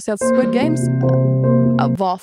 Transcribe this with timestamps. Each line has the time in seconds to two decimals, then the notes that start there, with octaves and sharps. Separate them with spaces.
0.21 A#3 C5
0.43 G3
0.62 C3
0.83 C3
1.03 C3 C5
1.24 G3
1.44 A#3 C5
1.65 C3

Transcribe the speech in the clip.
og si at Squid Games eh, var